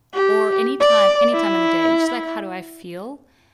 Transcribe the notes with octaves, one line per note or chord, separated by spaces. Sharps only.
G4
D5
E4